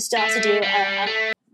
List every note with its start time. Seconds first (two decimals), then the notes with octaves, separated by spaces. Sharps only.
0.18 A3
0.63 G3
1.07 A3